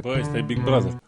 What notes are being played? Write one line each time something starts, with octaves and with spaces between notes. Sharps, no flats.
D3
B2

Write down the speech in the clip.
Bă, ăsta e Big Brother.